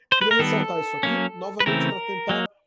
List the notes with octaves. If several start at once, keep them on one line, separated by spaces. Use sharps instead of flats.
C5
B4
A#4
D#3 G3 B3 A4
F#3 A#3 C#4
B4
C#3 E3 A3 C4 A#4
F#3 A#3